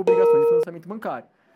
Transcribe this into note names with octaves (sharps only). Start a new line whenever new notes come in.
A#4